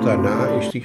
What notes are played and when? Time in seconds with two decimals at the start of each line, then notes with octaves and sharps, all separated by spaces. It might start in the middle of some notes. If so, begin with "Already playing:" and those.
Already playing: A2 C3 A3 C4 F4
0.34 D3 G3 D4